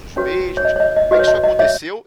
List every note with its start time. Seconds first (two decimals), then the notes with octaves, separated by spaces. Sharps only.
0.16 C#4 F#4 B4 C#5
0.57 C#5
0.65 D#5
0.76 C#5
0.80 D#5
0.96 D#5
1.11 F#4 B4 D#5
1.19 C#5
1.27 D#5
1.44 D#5
1.59 C#5 E5